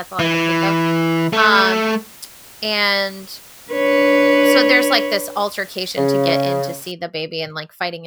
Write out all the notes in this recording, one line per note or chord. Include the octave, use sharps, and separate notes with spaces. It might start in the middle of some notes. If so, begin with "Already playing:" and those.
E3
A3
D4 B4 C#5
C#3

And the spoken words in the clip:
that's all i could think of um and so there's like this altercation to get in to see the baby and like fighting